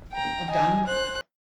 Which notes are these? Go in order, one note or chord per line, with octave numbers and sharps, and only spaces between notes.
G5 A#5
D#5 G#5
C5 F#6